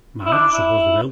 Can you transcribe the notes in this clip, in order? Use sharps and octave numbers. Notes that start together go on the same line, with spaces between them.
E4
D4
E4